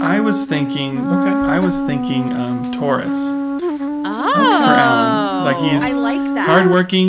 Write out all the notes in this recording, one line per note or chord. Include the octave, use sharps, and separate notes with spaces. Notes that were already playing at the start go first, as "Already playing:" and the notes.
Already playing: C#4
C#4
B3
C#4
D4
C#4
B3
B3
C#4
F4
D4
C#4
D4
D4
C#4
D4
C#4
C#4
B3
C#4
D4
C#4
F#4